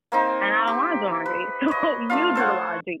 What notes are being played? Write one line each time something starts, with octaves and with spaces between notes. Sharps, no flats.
A#3 C4 D#4
G4
B4
C#5 D#5
A3 D4 F4 F5
A4 C5 C#5 F#5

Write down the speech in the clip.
and I don't want to do laundry, so you do the laundry.